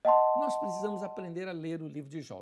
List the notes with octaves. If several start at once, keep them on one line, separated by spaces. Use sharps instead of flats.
D#5 F#5 A5 C6